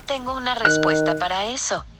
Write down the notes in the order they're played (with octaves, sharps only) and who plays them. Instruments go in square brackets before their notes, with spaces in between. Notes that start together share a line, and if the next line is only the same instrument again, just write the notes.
[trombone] D#3 [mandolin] F#6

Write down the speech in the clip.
tengo una respuesta para eso.